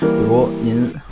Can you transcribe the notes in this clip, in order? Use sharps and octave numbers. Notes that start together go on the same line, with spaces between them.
E3 G3 A#3 A#4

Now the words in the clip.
比如您